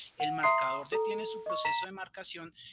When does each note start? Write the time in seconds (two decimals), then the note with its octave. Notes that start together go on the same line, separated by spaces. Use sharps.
0.20 F#5
0.43 E5 A#5 C6 D#6 C7
0.92 A4 A#5
1.46 D#5 C#6
1.65 A#5 B6 E7